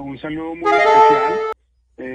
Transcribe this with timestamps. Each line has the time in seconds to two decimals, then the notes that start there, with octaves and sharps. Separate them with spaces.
0.65 G#4
0.72 F5
0.78 D#5
0.85 A4